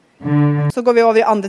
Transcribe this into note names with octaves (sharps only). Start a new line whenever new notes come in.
D3